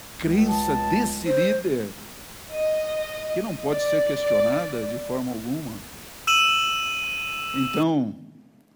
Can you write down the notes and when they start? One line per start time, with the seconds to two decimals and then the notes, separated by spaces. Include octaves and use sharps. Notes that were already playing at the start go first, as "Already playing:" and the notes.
0.17 C#2
0.50 A5
1.26 C5
2.52 D#5
3.72 D5
6.27 E6 D#7 E7 F#7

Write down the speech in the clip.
crença desse líder. Que não pode ser questionada de forma alguma. Então,